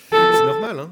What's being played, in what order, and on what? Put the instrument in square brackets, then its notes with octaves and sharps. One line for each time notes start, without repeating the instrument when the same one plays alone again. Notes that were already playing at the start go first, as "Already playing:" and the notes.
[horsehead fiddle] A4